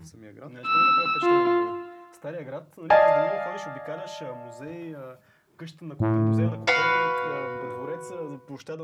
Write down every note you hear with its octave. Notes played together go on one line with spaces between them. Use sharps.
E6
F4
D5 D#5 F5 G#5 A5
A2
F#4 B4 F5